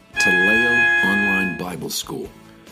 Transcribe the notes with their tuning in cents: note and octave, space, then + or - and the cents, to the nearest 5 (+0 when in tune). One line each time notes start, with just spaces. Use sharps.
F4 -5 G#5 +10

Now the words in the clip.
Taleo Online Bible School.